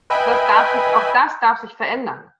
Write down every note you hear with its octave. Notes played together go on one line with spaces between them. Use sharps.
B4 D#5 E5 G5 G#5 B5